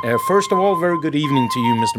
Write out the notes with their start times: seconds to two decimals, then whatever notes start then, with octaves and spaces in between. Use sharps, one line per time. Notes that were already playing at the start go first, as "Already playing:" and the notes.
Already playing: C6
1.24 C6
1.34 A#5
1.49 C6
1.63 A#5
1.78 A#5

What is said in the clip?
Uh, first of all, very good evening to you, Mr.